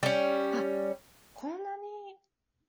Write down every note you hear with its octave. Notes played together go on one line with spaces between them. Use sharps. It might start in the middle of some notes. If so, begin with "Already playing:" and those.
G3 C#4